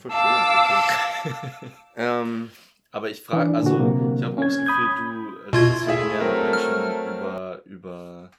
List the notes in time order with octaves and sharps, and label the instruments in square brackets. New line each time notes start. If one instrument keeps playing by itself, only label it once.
[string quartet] F5 A5 D6 E6
[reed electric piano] E3 D4
A#2 D3 F#4
C3 F#3 A#3
C#4 G#6
B5 D#6 G6 G#6
[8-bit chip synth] B2 F4 G#6 [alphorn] E4
[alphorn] A3 [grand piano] E4 G#4 E5
[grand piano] F#3 C4 A#4
[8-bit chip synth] F6